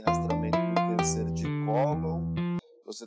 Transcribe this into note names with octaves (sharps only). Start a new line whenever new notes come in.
E2 F4
D4
F3 E4
F4
E2 G4
D3
E2
F3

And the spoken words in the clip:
rastreamento do câncer de cólon, você